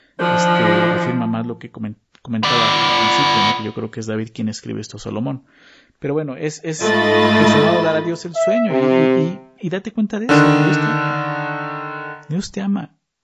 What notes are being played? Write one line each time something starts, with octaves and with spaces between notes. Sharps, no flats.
D#3 F3 D4 C5
B3 D5
G#2 A3 F4 D#5 B5 A6
E5
C3
D3 D#3 D4